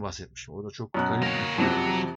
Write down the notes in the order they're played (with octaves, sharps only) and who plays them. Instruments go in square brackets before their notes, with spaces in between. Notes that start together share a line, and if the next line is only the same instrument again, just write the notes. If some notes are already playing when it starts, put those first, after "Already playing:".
[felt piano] F#2 B2 F#6
[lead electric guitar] A#3 C#5
[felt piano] F2 C3 [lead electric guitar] F#3